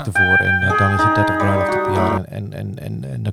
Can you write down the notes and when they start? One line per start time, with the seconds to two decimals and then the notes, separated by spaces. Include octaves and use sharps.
0.15 G5
0.70 G#4
0.99 D#4
1.40 G3
1.68 F#4
1.95 A2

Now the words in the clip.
ik ervoor. En eh, dan is het 30 bruiloften per jaar en, en, en, en, en dan